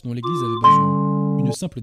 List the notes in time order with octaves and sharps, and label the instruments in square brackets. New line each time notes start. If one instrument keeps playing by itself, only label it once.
[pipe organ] F4 D6
[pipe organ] D3 G3 C#4 [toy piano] C6